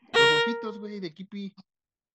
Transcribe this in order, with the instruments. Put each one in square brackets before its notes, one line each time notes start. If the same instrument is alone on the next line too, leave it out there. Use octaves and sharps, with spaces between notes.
[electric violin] A#4